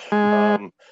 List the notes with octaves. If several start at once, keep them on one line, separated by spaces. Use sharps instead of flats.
G#3